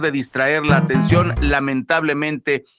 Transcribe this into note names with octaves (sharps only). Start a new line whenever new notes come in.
D#3 F3 G3
E3 G#3
G#2 B2 E3 G3
A#2
B1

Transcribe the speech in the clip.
de distraer la atención. Lamentablemente,